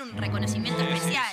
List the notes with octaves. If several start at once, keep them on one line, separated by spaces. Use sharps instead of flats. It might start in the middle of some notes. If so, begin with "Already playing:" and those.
D2 G#2 B2 A3
E3 F3 A4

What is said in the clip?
un reconocimiento Sí, especial.